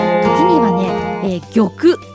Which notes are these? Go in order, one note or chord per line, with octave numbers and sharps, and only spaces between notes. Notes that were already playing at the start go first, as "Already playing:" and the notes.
Already playing: F3 G#3
A#3
G#3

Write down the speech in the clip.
時にはね、えー、玉